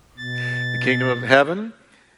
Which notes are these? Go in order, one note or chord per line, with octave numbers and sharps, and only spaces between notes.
B2 A6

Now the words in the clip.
The kingdom of heaven